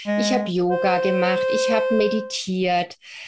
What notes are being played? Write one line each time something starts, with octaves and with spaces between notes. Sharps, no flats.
G#3
C5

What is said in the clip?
Ich habe Yoga gemacht, ich habe meditiert.